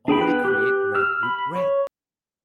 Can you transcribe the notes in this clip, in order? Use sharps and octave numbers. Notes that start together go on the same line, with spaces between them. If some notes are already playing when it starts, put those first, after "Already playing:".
D4 G#4 G5 B5
B3 B4 G5
G4 F#6
E6 F6
B5
C#5